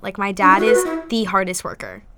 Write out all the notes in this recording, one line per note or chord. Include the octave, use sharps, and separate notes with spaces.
D4
E4
F#4
B4
F#4
E4